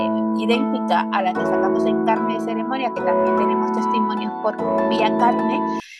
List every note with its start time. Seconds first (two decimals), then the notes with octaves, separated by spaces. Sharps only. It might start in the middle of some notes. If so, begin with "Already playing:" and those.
Already playing: A2 A3 B4
0.53 A4
1.35 F#2 E3 A3 F#4
2.16 E4
2.96 A2 F#3 B3 B4
3.27 F#4
3.37 A4
3.78 B5
4.17 A5
4.58 F#2 E3 A3 B5
4.78 A5
4.99 A5
5.19 B5
5.39 A5